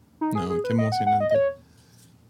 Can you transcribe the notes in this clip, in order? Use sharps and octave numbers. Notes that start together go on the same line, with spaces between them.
D#4
G#4
G#4
B4
D#5
F#5
F#5
D#5
D#5
C#5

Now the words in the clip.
No, qué emocionante.